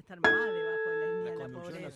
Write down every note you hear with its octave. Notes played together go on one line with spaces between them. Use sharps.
A4 G#6